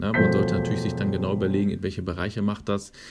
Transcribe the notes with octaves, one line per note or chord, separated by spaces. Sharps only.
E1 F3 A3 C5 G6 B6